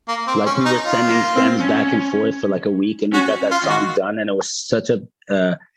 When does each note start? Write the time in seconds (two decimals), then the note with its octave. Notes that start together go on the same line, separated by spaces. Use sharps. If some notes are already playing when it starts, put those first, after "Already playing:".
0.08 A#3
0.28 C4
0.46 C#4
0.65 D#4
0.85 F4
1.10 A#3
1.36 C4
1.61 C#4
3.13 C#4 F#4
3.51 F4
3.64 D#3
3.70 F#4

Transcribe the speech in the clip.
like we were sending stems back and forth for like a week, and we got that song done, and it was such a uh,